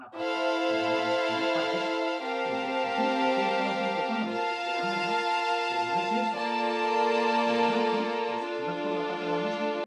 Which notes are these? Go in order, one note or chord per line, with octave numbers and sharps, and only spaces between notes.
E4 A4 C5 F5
C4 G4 A#4 F5 A5
F4 A#4 F5 A5
A#3 F4 A4 D5 A5
D4 F4 A4